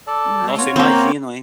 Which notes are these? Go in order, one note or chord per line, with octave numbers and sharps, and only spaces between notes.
A4 D5 A5
F4 F#4 C#5
A#3 C4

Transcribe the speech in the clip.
Mas... Nossa, eu imagino, hein?